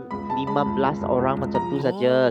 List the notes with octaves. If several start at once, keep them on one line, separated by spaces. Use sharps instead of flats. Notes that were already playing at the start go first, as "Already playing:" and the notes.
Already playing: B3
C#2 B5
G#3 A5
G#3 B5
C#2
C#2
C#2
C#2
C#2
F3 A#5